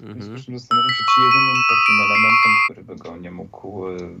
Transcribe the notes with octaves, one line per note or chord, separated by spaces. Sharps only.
E6
B6
C#6
D#7
E7
D#6
D7
C7
C#6
C7